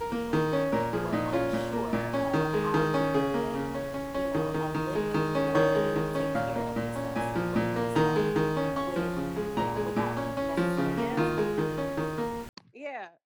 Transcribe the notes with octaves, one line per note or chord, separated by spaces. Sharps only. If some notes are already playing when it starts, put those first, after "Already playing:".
Already playing: A#4
A#3
D#3
C#4
A#2 A#4
F3 G#4
A#2 D#4
C#4 F4
A#2
A#3
A#2
C#4
D#3
G#3
D#3
C#4
C#3 G#4
A#3
C#3
C#4
C#4
C#4
D#3
D#3
D#3
G#3
D#3
C#4
D#3 C#5
G#3
D#3
C#4
A#2 F5
A#3
A#2
C#4
A#2 G#5
F3
A#2
A#3
D#3 A#5
G#3
D#3
C#4
C#4 C#6
F3
C#3
G#3
A#2 A#5
G#3
A#2
C#4
C#4
F3
C#3
A#3
D#3 F4
G#3
D#3
C#4
D#3
A#3